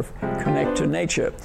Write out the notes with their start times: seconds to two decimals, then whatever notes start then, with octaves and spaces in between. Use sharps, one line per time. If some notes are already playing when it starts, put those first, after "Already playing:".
0.22 C3 F3 G3 G#3
0.45 D4 F4 G4
0.63 B3 D4 B4 C5